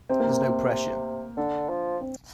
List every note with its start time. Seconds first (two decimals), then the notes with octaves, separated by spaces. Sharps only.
0.09 C3 C4
0.20 A#3
0.30 C4
1.37 D3 D4
1.69 F3
2.01 C4